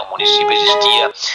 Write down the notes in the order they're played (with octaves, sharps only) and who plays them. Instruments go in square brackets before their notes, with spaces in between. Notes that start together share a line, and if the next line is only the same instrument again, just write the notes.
[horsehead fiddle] G#4 [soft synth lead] G#5
[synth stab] D#5 B5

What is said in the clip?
O município existia